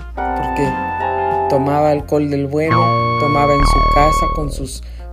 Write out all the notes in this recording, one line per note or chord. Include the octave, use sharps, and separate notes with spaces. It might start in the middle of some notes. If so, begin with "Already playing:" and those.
G3 B3 C4 A#4 F#5 A5
C4 G4 E5 G#5 A#5
A#2 C#6
D#1